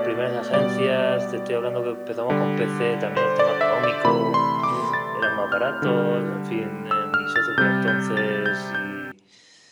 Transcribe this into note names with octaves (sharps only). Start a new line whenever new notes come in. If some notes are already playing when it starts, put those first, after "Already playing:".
Already playing: B2 A3 D5
B2 G3 D5
D3 G3
C5
D5
E5
D5
C3 E3 A3 B5
C6
D6
A6
G6
F6
D3 G3
E6
F6
A6
C3 G3 G6
G6
A6
G6
G6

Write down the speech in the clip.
primeras agencias, te estoy hablando que empezamos con PC, también el tema económico, Mm. eran más baratos, en fin, eh, mi socio por entonces y